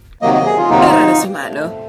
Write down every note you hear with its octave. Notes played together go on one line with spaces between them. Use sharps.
C3 D#3 F#3 A#3 D#5
D#5
G#4
F4
C3 D#3 F#3 A#3 D#4
F4
D#4